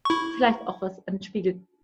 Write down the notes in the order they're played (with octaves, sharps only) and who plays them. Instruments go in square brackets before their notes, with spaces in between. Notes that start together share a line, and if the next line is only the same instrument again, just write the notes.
[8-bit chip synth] E4 C#6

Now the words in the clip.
vielleicht auch was an den Spiegel,